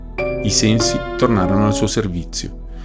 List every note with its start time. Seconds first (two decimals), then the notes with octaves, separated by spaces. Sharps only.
0.18 C3 D#3 F#4 D5 D7
0.80 F4
1.38 G#3 C#4